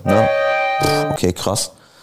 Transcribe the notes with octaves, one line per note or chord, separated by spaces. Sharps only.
C#5 D#5 G5
D3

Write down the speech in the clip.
Ne? Puh, okay, krass.